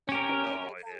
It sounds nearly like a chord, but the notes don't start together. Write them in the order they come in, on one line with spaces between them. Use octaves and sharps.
C#4 G4 A#4